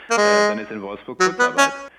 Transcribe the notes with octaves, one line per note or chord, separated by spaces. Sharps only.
A#3
G#3
F#3
B3
C#4